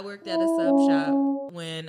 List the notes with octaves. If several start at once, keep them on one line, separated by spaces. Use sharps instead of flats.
E4
C#4
C#4